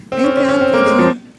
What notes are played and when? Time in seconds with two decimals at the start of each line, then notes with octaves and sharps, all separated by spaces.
0.12 C4
0.24 C#4
0.37 C#4
0.49 C#4
0.61 C4
0.73 A#3
0.86 G#3
0.99 F3